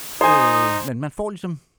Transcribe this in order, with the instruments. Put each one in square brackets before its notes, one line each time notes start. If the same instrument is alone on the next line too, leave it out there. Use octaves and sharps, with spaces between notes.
[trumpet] D#4 [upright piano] C5 G#5 [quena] D#6